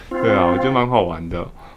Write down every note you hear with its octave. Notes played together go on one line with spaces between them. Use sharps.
C4 F4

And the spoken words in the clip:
对啊，我觉得蛮好玩的。